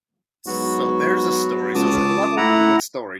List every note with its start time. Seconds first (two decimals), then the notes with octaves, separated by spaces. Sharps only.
0.47 G#2 F#3 B3 F#4
1.75 C#2 A5 D6 D#6
2.37 A2 E4 F#5 A#5